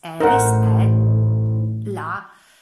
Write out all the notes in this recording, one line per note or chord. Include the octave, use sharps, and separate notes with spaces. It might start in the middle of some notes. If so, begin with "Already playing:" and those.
A1 D#4 A#4 C5 F#5